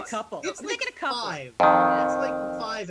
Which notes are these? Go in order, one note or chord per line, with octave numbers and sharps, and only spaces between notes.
F2 D#3